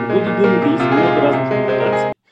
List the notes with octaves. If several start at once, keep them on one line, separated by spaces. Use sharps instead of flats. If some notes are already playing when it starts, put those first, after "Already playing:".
Already playing: A#2
G#3
A#2
A#2 A#3
C3
C3 F4
G#4
G#3
F4
C3
C3
G#3
G#3 C4
A#4
G#3
G#4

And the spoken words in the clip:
У бодибилдинга есть много разных номинаций.